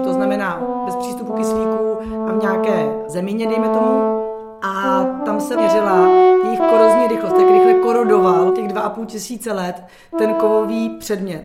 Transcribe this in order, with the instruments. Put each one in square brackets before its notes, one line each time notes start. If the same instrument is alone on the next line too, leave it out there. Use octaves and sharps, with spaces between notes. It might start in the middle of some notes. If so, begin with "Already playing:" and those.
Already playing: [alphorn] C4
B3
A3
A3
A3
C4
D4
E4
F#4
E4
F#4
F#4
E4